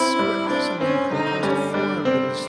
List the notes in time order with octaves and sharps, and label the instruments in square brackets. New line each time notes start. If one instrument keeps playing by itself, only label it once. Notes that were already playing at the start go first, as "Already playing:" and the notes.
Already playing: [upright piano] C4 [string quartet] E4
[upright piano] G3
[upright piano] C4 [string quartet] D4
[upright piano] C4 [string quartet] C#4
[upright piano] D3 [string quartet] D#4
[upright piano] G3 [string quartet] C#4
[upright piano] G3 [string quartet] D4
[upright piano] C4 [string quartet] D4